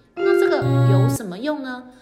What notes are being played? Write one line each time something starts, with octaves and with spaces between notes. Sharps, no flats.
F4 G4 F5
B2 C#4